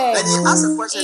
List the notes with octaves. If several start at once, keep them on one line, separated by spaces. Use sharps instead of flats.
F3 B5
D#4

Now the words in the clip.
Then he asked a question.